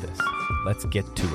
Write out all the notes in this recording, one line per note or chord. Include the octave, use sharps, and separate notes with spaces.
F6
C#6
D6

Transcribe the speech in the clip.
this. Let's get to